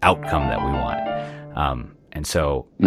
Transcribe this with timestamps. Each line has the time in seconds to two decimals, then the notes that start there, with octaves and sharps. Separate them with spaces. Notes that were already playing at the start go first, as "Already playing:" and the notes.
0.08 D3
0.24 E5 G5
0.40 A3 F5 A5
0.57 G5 B5
0.73 D4 F5 A5
0.89 E5 G5
1.06 D3 D5 F5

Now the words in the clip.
outcome that we want. Um, and so mm-hmm.